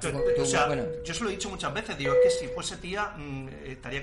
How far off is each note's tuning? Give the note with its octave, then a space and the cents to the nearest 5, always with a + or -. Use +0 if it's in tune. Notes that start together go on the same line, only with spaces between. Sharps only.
B4 -40
B4 +15